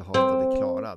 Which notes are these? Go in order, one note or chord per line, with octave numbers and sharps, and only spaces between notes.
C4